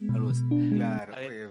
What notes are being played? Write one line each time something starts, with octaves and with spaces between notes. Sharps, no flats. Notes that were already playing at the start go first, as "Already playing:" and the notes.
Already playing: G#3 B3
B2
B2
D4
G#3